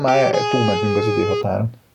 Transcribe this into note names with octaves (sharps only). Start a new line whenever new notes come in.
G4
G#4